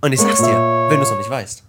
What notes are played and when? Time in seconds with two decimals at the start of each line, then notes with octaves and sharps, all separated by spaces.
0.18 G#3 A#3 C#5
0.39 A#2 E5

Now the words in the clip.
Und ich sag's dir, wenn du es noch nicht weißt.